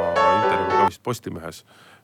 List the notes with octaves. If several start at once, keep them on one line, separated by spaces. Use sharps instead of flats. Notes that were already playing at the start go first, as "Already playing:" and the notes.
Already playing: B4 D5
A4 C#5
G4 B4
F#4 A4